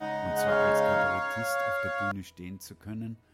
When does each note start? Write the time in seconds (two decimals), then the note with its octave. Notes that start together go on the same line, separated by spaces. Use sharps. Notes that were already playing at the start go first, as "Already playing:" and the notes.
Already playing: C#3 G#3 D#4 D#5 F#5
0.37 F#5
0.46 C#5 F5